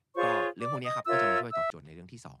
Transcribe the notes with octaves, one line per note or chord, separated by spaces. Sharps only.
F4 G#4 C5 C#5 C#6
D5 D6
D#5 D#6
F4 A#4 C#5 E5 E6
E5 E6